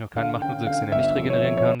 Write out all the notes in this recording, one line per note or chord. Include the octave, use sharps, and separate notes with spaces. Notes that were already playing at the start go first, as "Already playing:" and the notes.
D3 F5
C#4 G5
D3 F5
G1 E5
F2
C#5
F2
C#5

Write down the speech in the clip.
noch keinen Machtnutzer gesehen, der nicht regenerieren kann.